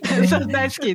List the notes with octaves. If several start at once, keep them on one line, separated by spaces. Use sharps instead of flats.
F#3
F#3
G2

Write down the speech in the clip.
なそう、大好き。